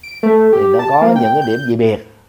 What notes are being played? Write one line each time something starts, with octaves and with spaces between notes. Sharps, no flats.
D7
A3
G4
A5
A#3
G5
G6